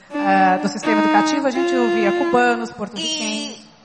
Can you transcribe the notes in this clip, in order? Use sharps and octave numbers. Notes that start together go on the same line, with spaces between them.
D4
D#4
F4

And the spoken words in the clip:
ah, do sistema educativo, a gente ouvia cubanos, porto-riquenhos.